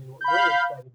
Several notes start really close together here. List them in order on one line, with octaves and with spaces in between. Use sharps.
G6 B5 F5